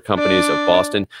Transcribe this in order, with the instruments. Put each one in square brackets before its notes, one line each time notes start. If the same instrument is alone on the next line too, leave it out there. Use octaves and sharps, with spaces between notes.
[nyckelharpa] D4 D5